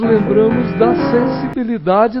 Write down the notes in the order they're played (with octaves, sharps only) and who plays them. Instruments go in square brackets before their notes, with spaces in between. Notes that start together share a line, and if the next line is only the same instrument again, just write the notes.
[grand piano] F2 C3 D#3 [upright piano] A3
[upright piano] C4
[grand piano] F2 C3 D#3
[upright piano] F4
D#4
[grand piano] C#2 C3 D#3 F#3 A#3 [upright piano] C#4
[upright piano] C4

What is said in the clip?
lembramos da sensibilidade